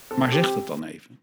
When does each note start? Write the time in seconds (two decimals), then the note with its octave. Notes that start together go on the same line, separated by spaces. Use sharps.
0.11 C4 A4
0.32 C4 G4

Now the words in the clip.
Maar zeg dat dan even.